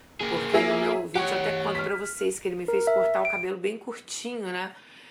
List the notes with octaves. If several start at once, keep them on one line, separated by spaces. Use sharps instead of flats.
A#3 G#4
A#3 E4 G#4 E5
G4 C#5 F#5
F6 B6
A#4
E5
D7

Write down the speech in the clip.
Porque no meu vídeo eu até conto pra vocês que ele me fez cortar o cabelo bem curtinho, né?